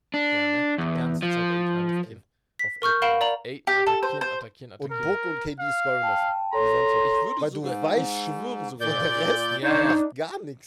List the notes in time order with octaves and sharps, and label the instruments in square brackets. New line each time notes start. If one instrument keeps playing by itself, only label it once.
[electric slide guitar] D4
E2
F3
[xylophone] B6
A#4 C#6 F6 G6
A#4 F5 F#5 B5 D7 E7
D5 A#5 F#7
[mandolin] G4
A4
C5
C5
[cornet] A#4
F5
[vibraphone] G5 A5
[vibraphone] A4 C#5 [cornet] A#5 [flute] C6
[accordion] G#2
A#2 D5 G6
[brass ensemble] D4 D#4 [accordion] C5 C#5